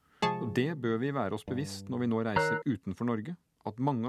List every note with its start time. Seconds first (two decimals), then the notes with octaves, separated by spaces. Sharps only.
0.22 C3 F3 G#3 G#4 A5 C#6
1.48 G2
2.36 D#3 A#4 C#5 A#5 E6 F#6 C7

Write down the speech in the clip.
Og Det bør vi være oss bevisst når vi nå reiser utenfor Norge, at mange